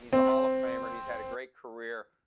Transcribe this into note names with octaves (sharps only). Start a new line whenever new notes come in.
C4